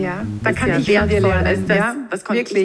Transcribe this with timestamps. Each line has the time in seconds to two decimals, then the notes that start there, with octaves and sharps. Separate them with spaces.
0.23 G#2
0.42 A#2
0.56 F1
0.68 D3
0.87 G#3
1.00 E2
1.18 A2
1.32 E2
1.49 G2
1.67 F3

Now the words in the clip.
Ja, da kann ja ich von dir lernen. Das, ja, was konnte wirklich.